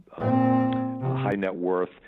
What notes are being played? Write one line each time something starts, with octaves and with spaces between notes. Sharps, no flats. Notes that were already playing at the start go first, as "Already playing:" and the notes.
A#2 C4
C3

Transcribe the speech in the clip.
uh, uh, high net worth,